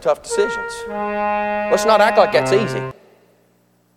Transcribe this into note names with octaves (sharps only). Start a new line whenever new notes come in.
A#4
G#3
C3